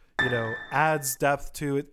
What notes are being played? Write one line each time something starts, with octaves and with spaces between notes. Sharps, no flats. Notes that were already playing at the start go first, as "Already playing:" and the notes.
A6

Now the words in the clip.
you know adds depth to it.